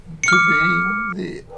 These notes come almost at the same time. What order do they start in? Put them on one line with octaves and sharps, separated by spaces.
C#7 F6 D6